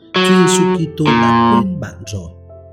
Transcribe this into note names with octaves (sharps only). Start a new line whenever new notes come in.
F#3
A#2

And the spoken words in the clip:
Chúa Giêsu Kitô đã quên bạn rồi.